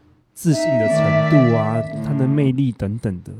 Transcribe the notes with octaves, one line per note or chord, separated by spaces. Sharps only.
D#4 E5
D#3 A3 D5
A2 D3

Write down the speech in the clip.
自信的程度啊，他的魅力等等的。